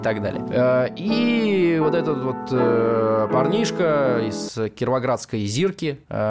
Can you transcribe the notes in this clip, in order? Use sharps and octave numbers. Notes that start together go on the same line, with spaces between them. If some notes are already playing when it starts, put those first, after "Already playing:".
Already playing: A2 G#3 C#4 F#4 A4
B2 F#3 A3
E3 G#3 D4 G#4
G#3 B3 F#4 A4
G#3 C#4 E4 A4
E3 A3 E4 G#4
E3 G#3 D4